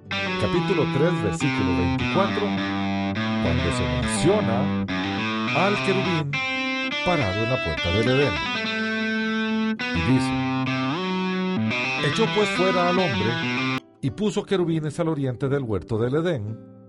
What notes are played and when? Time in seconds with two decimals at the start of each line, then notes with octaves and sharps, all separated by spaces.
0.12 G3
0.26 F#3
0.55 E3
1.41 C3
2.00 B2
2.14 A2
2.28 G2
2.58 G2
3.16 A2
3.45 B2
3.58 C3
3.73 B2
4.03 A2
4.16 G2
4.89 F#2
5.03 G2
5.18 A2
5.47 B2
5.76 C3
6.05 E3
6.34 C4
6.92 D4
7.21 E4
7.78 D4
8.07 C4
8.21 D4
8.36 E4
8.46 B3
8.55 A3
8.66 A3
9.81 B3
9.95 E3
10.10 C3
10.67 C3
10.97 F#3
11.57 A2
11.70 B2
11.84 C3
11.98 D3
12.12 E3
12.27 E3
12.41 G3
12.55 B3
12.99 G3
13.14 F#3
13.28 E3
13.43 B2
13.57 C3